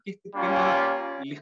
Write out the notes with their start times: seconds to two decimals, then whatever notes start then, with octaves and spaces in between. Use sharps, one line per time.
0.32 G3 A#3 C#4 F4